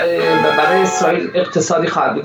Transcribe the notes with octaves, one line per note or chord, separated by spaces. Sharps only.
A4 G#5
F#4 C5